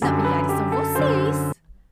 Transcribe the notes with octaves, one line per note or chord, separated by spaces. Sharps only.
F#2 D3 G4
A4
B4
G4
A4
F#2 D3 C5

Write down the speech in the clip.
Não, milhares são vocês.